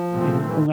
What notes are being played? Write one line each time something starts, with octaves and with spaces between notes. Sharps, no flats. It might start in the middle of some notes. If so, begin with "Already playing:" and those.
Already playing: F3
A#2 A3 C4
E3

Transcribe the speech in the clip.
en un